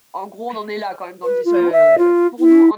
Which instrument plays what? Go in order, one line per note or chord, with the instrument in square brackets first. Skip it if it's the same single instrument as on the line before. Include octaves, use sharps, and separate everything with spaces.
[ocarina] B4
F4
E5
F4
E4